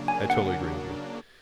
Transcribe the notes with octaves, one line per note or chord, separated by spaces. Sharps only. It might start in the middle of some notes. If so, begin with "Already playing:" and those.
Already playing: C#3 F#3 A#3 D4
G#5
F#5